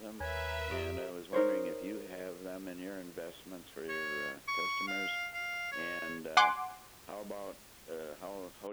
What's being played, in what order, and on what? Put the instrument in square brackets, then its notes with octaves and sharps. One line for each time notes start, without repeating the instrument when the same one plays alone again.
[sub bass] D#2 [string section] A#4 E5 [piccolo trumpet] B4 [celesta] C#5 G#5 G#6
[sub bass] F2 [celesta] G4 D#6 D7
[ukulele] D#4 A#4 C5 C#5
[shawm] C#5
C#6
F5
F5
C#5
[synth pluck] F#5 G#5 C6 D6 F#6